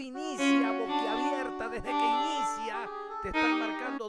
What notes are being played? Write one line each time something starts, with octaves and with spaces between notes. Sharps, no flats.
F#4
C#4 F4
F#4
D4
D4 G4
A4
A4
G4
G#4
A4
D#4 A#4
G4
D#4
C#4